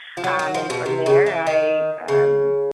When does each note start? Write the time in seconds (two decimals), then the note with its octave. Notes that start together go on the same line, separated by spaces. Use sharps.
0.17 F3
0.24 F#3
0.39 F#3
0.54 F3
0.70 B2
0.86 C3
1.06 C#3
1.26 E3
1.47 D#3
2.08 C#3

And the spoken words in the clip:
Um, and from there, I um,